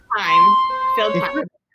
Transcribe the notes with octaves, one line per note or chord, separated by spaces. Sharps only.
C6
C5
C#5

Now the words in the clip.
time, filled time. It took,